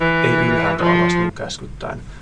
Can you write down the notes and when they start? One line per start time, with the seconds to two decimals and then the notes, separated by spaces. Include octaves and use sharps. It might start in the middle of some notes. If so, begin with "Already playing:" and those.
Already playing: E3
0.79 F3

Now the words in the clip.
ei ylhäältä alas niin kuin käskyttäen,